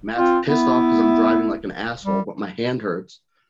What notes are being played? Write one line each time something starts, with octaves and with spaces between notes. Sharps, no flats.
C4 F4
B3 E4
G3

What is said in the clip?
Matt's pissed off because I'm driving like an asshole, but my hand hurts.